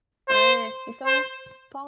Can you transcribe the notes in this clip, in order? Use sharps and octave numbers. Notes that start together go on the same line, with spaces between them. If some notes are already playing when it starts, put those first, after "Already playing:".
C5
C5